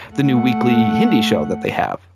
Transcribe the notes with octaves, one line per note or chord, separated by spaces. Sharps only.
A3 F#5